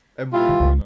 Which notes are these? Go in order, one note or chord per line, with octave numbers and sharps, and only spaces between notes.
G3 E4 F4
D#3
C#2 D#3